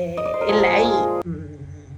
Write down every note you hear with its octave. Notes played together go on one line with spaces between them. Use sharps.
D#5
D5
C5
A#4
A#2 F3 G#3 G#4
G#4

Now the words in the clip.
e, lei, mh, mm,